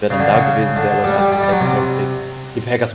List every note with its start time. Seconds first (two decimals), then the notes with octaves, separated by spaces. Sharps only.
0.10 C#3
0.19 D3
0.33 C#3
0.76 D3
1.04 G3
1.19 G3
1.32 G3
1.43 G3
1.51 F#3
1.61 C3